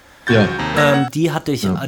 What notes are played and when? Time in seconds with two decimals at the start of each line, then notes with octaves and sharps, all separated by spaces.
0.27 C#2 F#4 G6 A6
0.59 D#2 C3 A#5
0.74 G2 A#3 A#5 E6 G#6 A#6
0.94 F#5